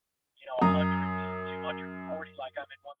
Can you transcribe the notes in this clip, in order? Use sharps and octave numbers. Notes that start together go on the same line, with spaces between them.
F#2 A#5 D#6